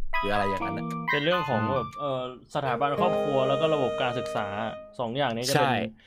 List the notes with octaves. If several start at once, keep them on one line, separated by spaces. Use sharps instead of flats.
E5 B5 D#6 G#6
E3 A#3 D6
B5 C6 G6 A#6 B6
A5 C6 D#6 F#6 C7
D6
A#4
G#3 C4 D#5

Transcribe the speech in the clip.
หรืออะไรอย่างนั้นอะเป็นเรื่องของอืมแบบเอ่อสถาบันครอบครัวแล้วก็ระบบการศึกษาสองอย่างนี้จะใช่เป็น